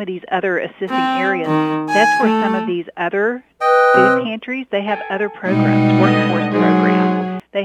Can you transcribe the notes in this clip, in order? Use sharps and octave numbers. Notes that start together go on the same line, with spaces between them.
C4
D#3
G#5
A3
B4 D#5 G5
C3
A4 G5 G#5
B2 G3 G#3 D#4
D3 B3 D#5
G#2 F#3 G#4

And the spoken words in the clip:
of these other assisting areas, that's where some of these other food pantries, they have other programs, workforce programs. They